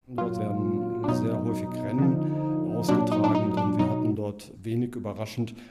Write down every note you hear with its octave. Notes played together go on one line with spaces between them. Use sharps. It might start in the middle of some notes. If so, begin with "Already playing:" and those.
A#2 F#3 F4
D4
B2 F#3 D#4
D3 F3
A#2 F#3 D4
D#4
D4
D#4
D4
B2 F#3 D#4